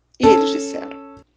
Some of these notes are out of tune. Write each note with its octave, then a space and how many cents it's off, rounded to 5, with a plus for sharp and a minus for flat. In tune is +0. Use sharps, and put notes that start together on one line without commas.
C#4 +0 A4 +0